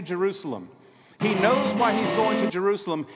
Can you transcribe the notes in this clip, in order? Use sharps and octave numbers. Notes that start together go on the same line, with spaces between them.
E3 F3 F#4 G4
E2 F4
G2 G#3 C5
B2 C4 A4 G5
G2 E3 F4 F#4 D5
A3 C4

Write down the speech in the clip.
Jerusalem. He knows why he's going to Jerusalem.